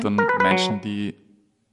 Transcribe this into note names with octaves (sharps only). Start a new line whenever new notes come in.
A#4
B4
B4
F#3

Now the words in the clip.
dann Menschen, die